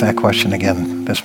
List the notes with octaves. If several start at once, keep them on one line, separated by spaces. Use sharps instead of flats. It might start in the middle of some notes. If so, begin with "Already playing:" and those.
Already playing: A#3 F4
G#2
C4